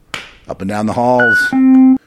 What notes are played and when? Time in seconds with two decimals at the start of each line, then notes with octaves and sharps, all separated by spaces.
1.20 F#6
1.53 C4